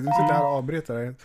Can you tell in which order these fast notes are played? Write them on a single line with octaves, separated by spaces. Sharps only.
F5 A#5 B5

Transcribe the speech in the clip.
Du sitter här och avbryter dig.